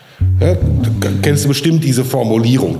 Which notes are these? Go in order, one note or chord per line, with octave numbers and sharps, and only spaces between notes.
F#2
D#2 A2 D3
A2 B3 C#4
G2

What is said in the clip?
Ja, kennst du bestimmt diese Formulierung.